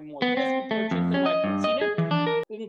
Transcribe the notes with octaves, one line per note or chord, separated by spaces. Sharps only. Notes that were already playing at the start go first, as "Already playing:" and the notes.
B3
C4
A3
F2
C#4
D#5
G2
D#5
G#4
E3
D4
A#4